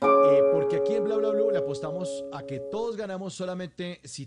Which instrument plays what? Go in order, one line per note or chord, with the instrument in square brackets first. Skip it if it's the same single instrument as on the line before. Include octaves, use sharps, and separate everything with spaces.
[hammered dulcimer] C#3 D6